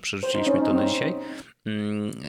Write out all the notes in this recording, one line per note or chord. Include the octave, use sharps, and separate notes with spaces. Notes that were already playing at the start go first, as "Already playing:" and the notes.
C5
D#4
C#4
D#4
C4